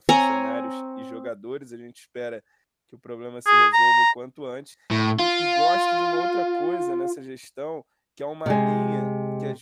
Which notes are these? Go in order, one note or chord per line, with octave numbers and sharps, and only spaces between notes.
C4 C#5 G#5 A#5
G#4
A#5
A2
F4
C3 G#3